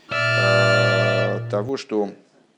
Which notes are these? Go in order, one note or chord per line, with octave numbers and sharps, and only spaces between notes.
A#2 D5 E5 F6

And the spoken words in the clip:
того, что